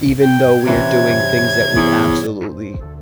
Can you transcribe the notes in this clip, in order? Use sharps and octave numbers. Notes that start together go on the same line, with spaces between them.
G5
C3 E3 C#4 G#6
E2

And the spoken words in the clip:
even though we are doing things that we absolutely